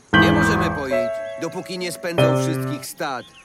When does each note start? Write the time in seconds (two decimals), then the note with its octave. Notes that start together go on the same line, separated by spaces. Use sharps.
0.13 G#1 E2 G6 B6 F#7
0.91 C#5 E5
2.18 C3 D5 D#7 G7